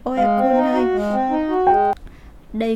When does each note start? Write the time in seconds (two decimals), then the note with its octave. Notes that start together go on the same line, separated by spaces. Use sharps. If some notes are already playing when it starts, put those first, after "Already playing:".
0.16 G#3 F5
0.36 C4
0.55 D#4
0.73 F#4
0.92 G#3
1.11 C4
1.30 D#4
1.49 F#4
1.67 G#3 G5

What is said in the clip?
Oyaku ơi. Đây